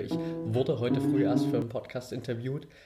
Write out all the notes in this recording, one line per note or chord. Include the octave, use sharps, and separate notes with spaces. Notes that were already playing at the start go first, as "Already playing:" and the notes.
E3
C#3
D3
C#3